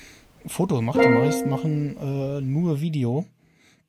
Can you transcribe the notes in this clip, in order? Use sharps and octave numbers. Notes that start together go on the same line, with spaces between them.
C4 A#4 F5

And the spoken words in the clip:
Foto macht, die meisten machen äh, nur Video.